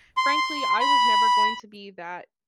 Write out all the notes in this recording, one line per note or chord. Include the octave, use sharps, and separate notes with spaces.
C6
B5